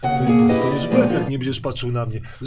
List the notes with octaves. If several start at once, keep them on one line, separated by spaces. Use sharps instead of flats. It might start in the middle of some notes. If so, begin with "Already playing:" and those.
D#2 C#3 F#5
A#3 G#4
E4 G4 B4 D#5
D5
F#2 A#2 F3 G#3 A#3 B3
F3 F4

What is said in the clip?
ty podostaniesz w łeb, jak nie będziesz patrzył na mnie.